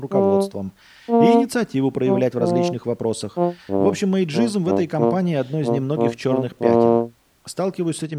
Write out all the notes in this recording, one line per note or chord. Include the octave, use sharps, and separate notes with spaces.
G3
A#3
G3
F3
F3
G2
A#2
G2
A#2
A#2
A#2
C3
A#2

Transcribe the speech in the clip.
руководством и инициативу проявлять в различных вопросах. В общем, мейджизм в этой компании одно из немногих черных пятен. Сталкиваюсь с этим